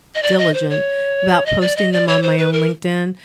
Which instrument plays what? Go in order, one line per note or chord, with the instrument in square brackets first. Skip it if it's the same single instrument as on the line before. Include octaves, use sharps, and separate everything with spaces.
[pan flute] D#5
D5
D#5
C5
C#5
D#5
D5
D#5
D5
C#5
C5
B4
A#4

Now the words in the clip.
diligent about posting them on my own LinkedIn.